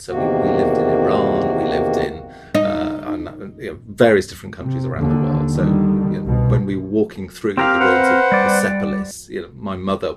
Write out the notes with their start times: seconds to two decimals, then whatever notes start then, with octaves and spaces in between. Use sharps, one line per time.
0.10 E2 C3 D#3 A#3 F#4
2.55 D#4
4.61 C3
4.96 D#2 D3
5.50 D3 D#3 G3
6.24 C2 B2
7.57 C4 G4 A#4 F5
7.80 B4 C5 F#5
8.32 G3 D5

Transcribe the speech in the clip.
So we, we lived in Iran, we lived in uh, you know, various different countries around the world. So you know, when we were walking through the ruins of Persepolis, you know, my mother